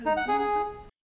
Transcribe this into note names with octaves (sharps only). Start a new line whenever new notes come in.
D#4
F#5
G#4
G#4